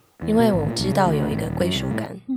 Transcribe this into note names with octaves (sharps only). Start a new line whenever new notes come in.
E2
B2
G#1
A#2
B1
C#3
D2
A1
D#1
F#2
C2
A2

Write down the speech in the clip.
因为我知道有一个归属感，